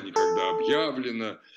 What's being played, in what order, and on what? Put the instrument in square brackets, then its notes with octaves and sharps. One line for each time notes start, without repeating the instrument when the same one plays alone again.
[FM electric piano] A4